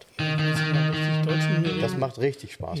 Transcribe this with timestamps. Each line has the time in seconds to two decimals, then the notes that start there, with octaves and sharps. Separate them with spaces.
0.20 D#3
0.39 D#3
0.56 D#3
0.74 D#3
0.94 D#3
1.30 D#3
1.66 F#3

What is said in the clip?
Ja, kannst du mal richtig Deutsch mit mir reden? Das macht richtig Spaß.